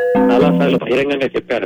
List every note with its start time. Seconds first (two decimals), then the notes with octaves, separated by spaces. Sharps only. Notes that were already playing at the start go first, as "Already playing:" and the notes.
Already playing: B4
0.15 G#3 C4
0.41 F3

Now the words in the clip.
చాలా సార్లు బహిరంగంగా చెప్పారు.